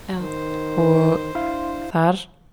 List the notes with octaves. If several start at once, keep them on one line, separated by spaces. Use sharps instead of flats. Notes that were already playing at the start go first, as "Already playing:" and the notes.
D#3 C5
D4 E4 F5 C6